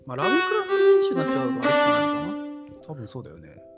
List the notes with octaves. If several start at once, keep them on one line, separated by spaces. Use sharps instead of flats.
F#4
G4
C4
D4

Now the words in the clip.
まあ、ラブクラフト全集になっちゃうとあれしかないのかな。多分そうだよね。